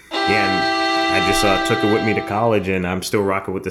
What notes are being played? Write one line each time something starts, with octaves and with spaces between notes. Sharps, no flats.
E4 G4